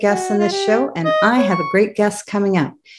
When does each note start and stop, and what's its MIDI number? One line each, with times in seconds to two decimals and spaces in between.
0.09 0.37 66
0.38 0.51 65
0.51 0.84 67
1.05 1.27 75
1.38 1.46 73
1.50 1.73 85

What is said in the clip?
guests on this show, and I have a great guest coming up.